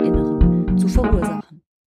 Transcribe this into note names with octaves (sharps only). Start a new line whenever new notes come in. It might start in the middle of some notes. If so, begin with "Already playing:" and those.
Already playing: A#3 D#4 G4
D#3
F3
F#3
G3
G#3
G3
G#3